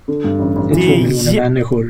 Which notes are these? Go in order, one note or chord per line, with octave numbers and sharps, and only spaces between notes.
D3
G2
A1
A1
E3
C3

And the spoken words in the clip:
Det är Det två är miljoner jä- människor.